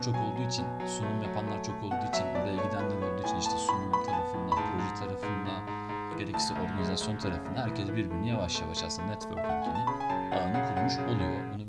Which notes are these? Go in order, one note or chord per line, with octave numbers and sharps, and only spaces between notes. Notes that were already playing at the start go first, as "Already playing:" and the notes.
Already playing: B2
F#3 G#5
F#3
B2
F#3
A3
F#3
A3
A3
B2 F#5
F#3 E5
B2 D5
A3 C#5
A2 B4
B3 C#5
A2 G#5
B3 A5
A2 B5
B3 B5
G#5
B3 A5
A2
B5
G#2 A5
G#2
B3
G#2
G#2
G#2
G#2
E3
D2 A5
D2
G#3
D2
C#3
D2
E3
E3
A3
B2
A3
A3
A3
A3
E5
A3
F#5
B2 G#5
A5
C#3 B5
G#5
F#2 A5
F#2 F#5
C#3 F#5
F#2 F#5
C#3
F#2